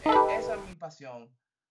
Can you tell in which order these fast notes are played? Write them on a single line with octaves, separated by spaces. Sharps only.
D#4 A4 B4 G4